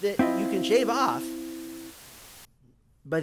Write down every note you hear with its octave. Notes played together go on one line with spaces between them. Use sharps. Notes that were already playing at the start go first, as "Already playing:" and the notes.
C4 E4 F4 D#5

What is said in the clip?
that you can shave off, but